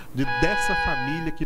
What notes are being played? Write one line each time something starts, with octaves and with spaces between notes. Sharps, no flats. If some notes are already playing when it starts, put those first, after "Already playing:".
B4 G#5